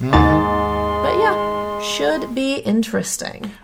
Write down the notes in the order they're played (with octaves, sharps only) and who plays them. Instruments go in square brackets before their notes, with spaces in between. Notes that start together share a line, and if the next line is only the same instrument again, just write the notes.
[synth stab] D#2 D#4 A6 [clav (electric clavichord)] G#2 [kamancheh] G#3 C6